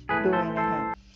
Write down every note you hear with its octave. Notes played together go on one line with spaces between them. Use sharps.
A2 E3 A3 G#4 B4
A4 C5
A4 C5